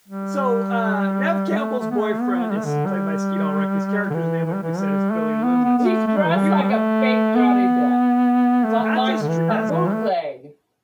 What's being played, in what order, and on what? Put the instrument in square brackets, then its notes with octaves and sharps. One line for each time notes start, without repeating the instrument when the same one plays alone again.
[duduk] G3
G3
A3
A3
B3
A3
B3
A3
G3
A3
D3
G3
D3
E3
E3
G3
E3
G3
A3
B3
B3
B3
A3
A3
G3
E3
G3
G3
A3
B3
A3
D3
E3
A3
E3
G3
A3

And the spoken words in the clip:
so uh, Neve Campbell's boyfriend is played by Skeet Ulrich. His character's name, like we said, is Billy Loomis. He's dressed We- like a fake Johnny Depp. Not like just a bootleg.